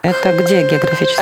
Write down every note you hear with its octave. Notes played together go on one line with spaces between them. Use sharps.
C5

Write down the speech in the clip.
Это где географически?